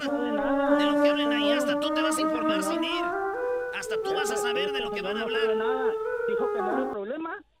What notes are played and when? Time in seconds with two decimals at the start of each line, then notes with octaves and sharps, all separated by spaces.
0.02 C#4
0.08 D4
0.37 C#4
0.66 D4
0.95 D4
1.82 D#4
2.69 E4
2.91 F4
3.12 G4
3.34 B4
3.85 A4
4.03 G4
4.14 G#4
5.21 A#4
5.30 A4
6.05 B4
6.16 A#4
6.38 G#4
6.60 F#4
6.72 C4